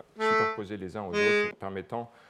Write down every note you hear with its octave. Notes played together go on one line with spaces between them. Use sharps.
A3
G#3